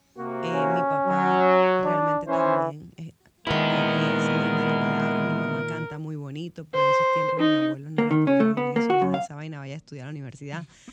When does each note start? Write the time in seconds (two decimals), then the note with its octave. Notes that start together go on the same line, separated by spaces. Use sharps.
0.18 C3 A#3 F#4
0.55 C#4
1.06 F#3
1.84 D4
2.26 E3 C#4 B4 C5
3.47 A#2 D#3 G#3 B3 E4 A#4
6.74 C5
7.39 D#4
7.98 A#3
8.11 D#3
8.27 C#4
8.40 A3
8.57 B3
8.76 A#3
8.90 F#4
9.02 F#2
9.14 F5